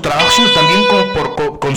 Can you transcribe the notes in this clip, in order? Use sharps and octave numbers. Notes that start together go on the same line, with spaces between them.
B4